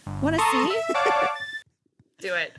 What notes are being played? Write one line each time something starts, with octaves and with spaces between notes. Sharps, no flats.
G1
A4 A5 A#5 C6 C#6 D#6
E5
C#5 D5 F5 F#5 A5 D6
A6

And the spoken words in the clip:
want to see do it.